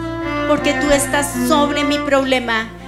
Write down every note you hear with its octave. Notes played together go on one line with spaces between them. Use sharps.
D4
C4
B3
D4